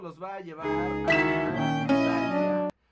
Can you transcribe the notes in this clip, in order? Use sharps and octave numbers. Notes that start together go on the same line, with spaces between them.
C#2 D#4 G#4
D#3 E4 F#4 B6 E7
A#2 D#3 C#4 G5
A#1 C#4 E4 D#5
F#3 D4